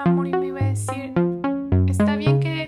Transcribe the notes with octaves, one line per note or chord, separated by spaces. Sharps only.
F3
F#4
G#2
C4
F3
C#4
F#2
G#3
C#3